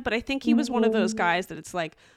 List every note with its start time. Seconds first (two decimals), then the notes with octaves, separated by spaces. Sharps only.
0.46 A#3
0.74 A3